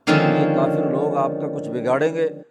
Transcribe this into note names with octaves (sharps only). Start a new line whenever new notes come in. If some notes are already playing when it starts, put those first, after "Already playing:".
D3 D#3 F3 G#3 C4 C#4